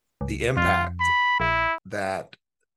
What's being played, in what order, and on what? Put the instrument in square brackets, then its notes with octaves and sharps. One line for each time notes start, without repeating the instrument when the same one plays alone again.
[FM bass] C#2
[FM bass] F2 [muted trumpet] F4
[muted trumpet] B5
[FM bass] A#1 [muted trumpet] E4